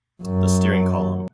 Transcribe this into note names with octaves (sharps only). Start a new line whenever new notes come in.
F#2